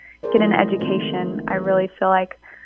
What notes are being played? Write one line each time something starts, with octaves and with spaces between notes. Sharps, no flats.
G#4 A#4 C5 D5
F3 G#3 A3 E4 F4 D#5
C#3 G#3
D#3 A3 C4 F#4 C5
E3 G4 B4
B3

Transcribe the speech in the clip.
get an education. I really feel like